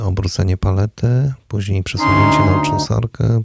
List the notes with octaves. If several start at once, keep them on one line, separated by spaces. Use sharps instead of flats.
D2 C#4 D#4 C6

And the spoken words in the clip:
obrócenie palety, później przesunięcie na utrzęsarkę,